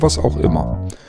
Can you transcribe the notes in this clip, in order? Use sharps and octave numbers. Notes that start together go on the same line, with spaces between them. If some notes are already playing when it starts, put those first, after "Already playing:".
D#2
D2
A#1
F#2